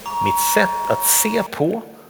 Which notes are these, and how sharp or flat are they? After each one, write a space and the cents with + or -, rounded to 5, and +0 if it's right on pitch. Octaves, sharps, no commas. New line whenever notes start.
A#5 +20 C#6 +25